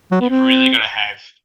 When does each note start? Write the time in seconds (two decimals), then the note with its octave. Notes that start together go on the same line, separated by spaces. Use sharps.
0.11 F#3
0.20 B3
0.30 C4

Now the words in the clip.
You've really got to have,